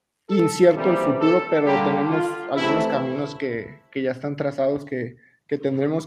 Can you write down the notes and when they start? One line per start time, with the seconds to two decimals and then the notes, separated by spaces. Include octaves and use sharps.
0.29 A4
0.74 C3 E3 G3 A#3
1.20 A4
1.64 D3 G3 A#3 G4
2.10 F4
2.55 C3 E3 A3 E4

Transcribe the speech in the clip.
incierto el futuro, pero tenemos algunos caminos que, que ya están trazados que, que, tendremos